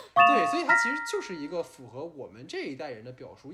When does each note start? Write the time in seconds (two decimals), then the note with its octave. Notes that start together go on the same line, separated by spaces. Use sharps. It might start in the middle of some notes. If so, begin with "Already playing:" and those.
0.16 F5 C#6 D#6 A6 E7 F7
0.69 A#5 F6 A#6 B6